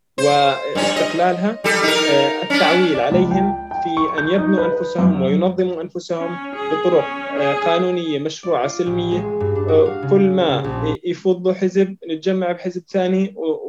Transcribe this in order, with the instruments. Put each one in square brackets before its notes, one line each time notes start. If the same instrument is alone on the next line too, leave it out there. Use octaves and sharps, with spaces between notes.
[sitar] C5
G2 C#4
D#5
G3 A4
D#4 A#4
C#4 D4
[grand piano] D5
C#2
G5
G5
C#6
G6
D#4
B4
F#2
[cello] C#4
G#4
C#4
G#4
[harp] D5
F4
A1
G#3
G2
D4
F#4
F5
C#3
C#3
A#1